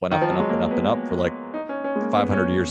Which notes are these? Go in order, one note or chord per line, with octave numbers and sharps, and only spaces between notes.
D#3
F3
F#3
G#3
A#3
B3
D#4
C#4
C#4
G#3
A#3
B3
C#4